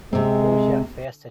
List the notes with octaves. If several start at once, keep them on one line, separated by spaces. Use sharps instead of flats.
C3 G#3 C4